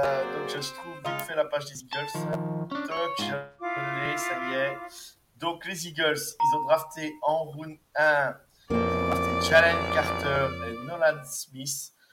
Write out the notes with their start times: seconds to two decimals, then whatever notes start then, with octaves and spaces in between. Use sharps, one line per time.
0.03 F#3 A#3 G4 G#4 C5 D5
0.57 C4 C5
1.05 C#3 G#3 D#4 F4
1.93 A5
2.15 D#3 F3
2.71 C#4 D4
2.91 C#5
3.19 G#2 F4
3.61 E4 F4 F5 D6
6.40 A#5
8.70 A1 F2 A#3 C4 D5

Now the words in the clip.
donc je trouve vite fait la page des Eagles. Toc, ça y est. Donc les Eagles, ils ont drafté en round 1, ils ont drafté Jalen Carter et Nolan Smith.